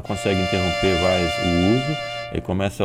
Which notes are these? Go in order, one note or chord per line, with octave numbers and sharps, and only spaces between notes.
D5 F5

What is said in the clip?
consegue interromper mais o uso, ele começa